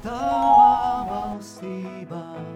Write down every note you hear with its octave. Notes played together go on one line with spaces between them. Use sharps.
F5
A#5
G#5
F#5